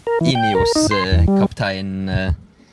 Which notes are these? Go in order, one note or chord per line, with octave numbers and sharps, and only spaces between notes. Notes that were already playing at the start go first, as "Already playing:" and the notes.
A#4
E3
G5
A#4
D#4
C6
E2
G3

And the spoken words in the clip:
eh,